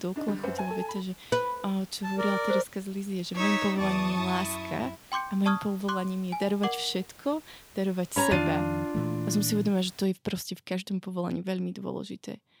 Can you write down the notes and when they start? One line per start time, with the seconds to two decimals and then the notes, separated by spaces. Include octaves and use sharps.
0.16 D4 D#4
0.28 D3 G3
0.43 F#2 B4 C5 F#5
0.58 G#5 A5
0.70 A4
0.89 B5
1.32 B4
2.04 A5
2.18 A#4 D5
2.50 C5
3.35 D#4 C#5 E6 G#6 B6
3.78 E2 D5 A5 C#6 D#6
4.16 F#2 E4
5.12 G5 C6 D6 G6 C#7
5.46 D5 A5 C#6 D#6 F6 G#6
5.88 C6 D6 F#6
6.32 G#5
6.63 A#4 D5 F#5 D6 F#7
8.16 C#4 C#5 A#5 B5
8.31 F2 D#3 F3 D4 F4 D#7
8.94 A#2 E3 A3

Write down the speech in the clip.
dookola chodila veta, že čo hovorila Tereska z Lizie, že môjim povolaním je láska a môjim povolaním je darovať všetko, darovať seba. A som si uvedomila, že to je proste v každom povolaní veľmi dôležité.